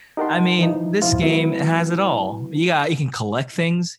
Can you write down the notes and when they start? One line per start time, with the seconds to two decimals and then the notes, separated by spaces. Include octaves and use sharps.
0.17 D#4 G4 A#4 F#5 A5 C6
0.59 E3 F3 D#4
1.02 B2 F3 E4 F4
1.22 F#3 A3 C4 E4 F#4 B4